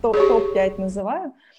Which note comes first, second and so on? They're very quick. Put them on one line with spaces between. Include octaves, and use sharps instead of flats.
G#4 C#5 G4